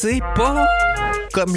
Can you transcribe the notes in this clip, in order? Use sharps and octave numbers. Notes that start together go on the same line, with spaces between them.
F3
F5
G#4